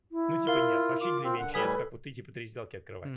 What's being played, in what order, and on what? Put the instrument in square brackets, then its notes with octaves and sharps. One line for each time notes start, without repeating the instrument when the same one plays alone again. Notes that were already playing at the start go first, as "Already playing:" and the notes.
[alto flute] E4
[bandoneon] F4 [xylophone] A#4 F5
[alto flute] F4 [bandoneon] D6
[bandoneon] C4 [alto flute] F4
[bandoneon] D3 [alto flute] F#5
[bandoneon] A2 G3 G#5 [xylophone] A4 D#6 B6 [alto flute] B4